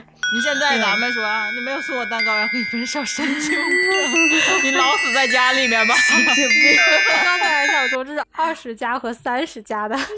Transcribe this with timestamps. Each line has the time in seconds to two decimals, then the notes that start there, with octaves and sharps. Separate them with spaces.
0.23 F#6
0.39 G6
0.55 G#6
0.71 D7
0.88 C#7
2.19 C7
3.49 B6
3.71 B6
3.94 F7
4.16 E7
4.38 F7
4.59 E7
4.81 C#7
4.98 B6
5.13 A#6
5.30 A6
5.46 A#6
5.63 D#7
5.80 D7
5.96 A6
6.12 D#7
6.29 F7
6.50 C7
6.61 C#7
6.78 G6
7.10 A6
7.43 A6
7.64 G#6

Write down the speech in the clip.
你现在咱们说，你没有送我蛋糕，要和你分手，神经病！你老死在家里面吧，神经病！刚才还想说这是二十加和三十加的